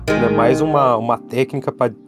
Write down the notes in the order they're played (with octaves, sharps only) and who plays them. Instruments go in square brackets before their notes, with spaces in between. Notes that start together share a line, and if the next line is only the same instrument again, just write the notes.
[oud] D#3 G#3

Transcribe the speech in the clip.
Ele é mais uma, uma técnica pra,